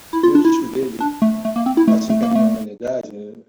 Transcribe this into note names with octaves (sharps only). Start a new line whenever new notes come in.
E4
F4
D4
E4
D4
A3
A3
A#3
C4
E4
A3
A3
A#3
A3